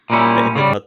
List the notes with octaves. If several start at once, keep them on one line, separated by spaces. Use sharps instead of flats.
A#2 G3 C#4 E4
C#3 G3